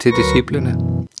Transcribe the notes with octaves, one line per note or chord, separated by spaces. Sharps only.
D2 F#3 A#4 B4 C#6 A#6
F#2 B2 E3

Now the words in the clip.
til disciplene.